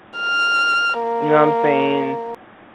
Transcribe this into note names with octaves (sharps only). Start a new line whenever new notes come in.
F6
A#3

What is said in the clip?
You know what I'm saying?